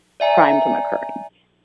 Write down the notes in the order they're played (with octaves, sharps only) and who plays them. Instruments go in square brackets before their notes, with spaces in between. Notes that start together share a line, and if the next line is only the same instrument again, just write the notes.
[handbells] D5 E5 G#5 A#5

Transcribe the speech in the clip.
crime from occurring